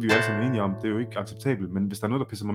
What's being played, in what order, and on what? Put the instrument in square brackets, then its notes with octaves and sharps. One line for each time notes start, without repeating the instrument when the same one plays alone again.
[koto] A2 F#4 C5 A5